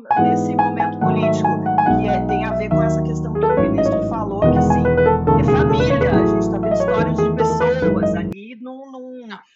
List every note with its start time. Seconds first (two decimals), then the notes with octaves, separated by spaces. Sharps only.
0.11 G#5
0.16 G#2 E3 G#3 B3 F#5
0.59 G#5
0.80 G#5
1.01 G#2 D#3 F#3 A3 F#5
1.23 E5
1.44 G#5
1.66 F#5
1.78 G#5
1.86 B1 B2 G#3 D#4 F#5
2.08 F#5
2.29 F#5
2.51 E5
2.71 D#2 D#3 F#3 E5
3.35 G#4
3.43 A4
3.49 B4
3.57 A1 G#2 F#3 C#4 C#5
3.78 D#5
3.86 C#5
3.92 D#5
4.42 E1 E2 D#3 G#3 B3 D#5
4.56 F#5
4.70 G#5
4.85 B4
4.97 B4
5.06 A4
5.27 E1 D#2 C#3 A4
5.48 G#4
5.60 G#4
5.69 A4
5.80 B4
5.90 C#5
6.01 B4
6.12 A1 A2 F#3 A3 E4 G#4
6.63 E5
6.71 D#5
6.80 C#5
6.88 B4
6.97 E2 D#3 A3 A4
7.18 G#4
7.40 A4
7.50 A4
7.60 B4
7.82 G#1 F#2 E3 G#3 B4
8.03 D#5